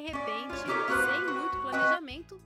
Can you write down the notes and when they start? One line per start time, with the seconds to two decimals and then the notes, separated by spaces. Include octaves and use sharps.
0.13 C#4 D5
0.50 F4 C#5
0.68 G3 D#4 G4 A4 A#4 C#5
0.88 A#3 C4 F#4 A4 B4 C5
1.28 F#4
1.72 C4 F#4 B4 D#5 G5